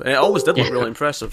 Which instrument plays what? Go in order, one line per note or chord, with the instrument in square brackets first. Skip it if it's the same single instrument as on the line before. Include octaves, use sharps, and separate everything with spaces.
[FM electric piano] G4 G#4 A#4 C5